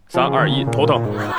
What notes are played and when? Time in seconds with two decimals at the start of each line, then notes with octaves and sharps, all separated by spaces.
0.14 F3
0.27 C#3
0.37 D#3
0.49 C#3
0.67 A#2
0.79 G#2
0.84 A#2
0.95 A#2
1.05 G#2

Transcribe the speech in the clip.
三二一，头疼，